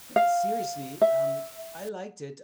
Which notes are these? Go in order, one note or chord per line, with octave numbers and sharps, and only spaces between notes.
F5
E5